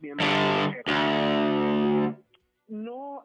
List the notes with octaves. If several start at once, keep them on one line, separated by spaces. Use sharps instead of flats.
G2 D3
D2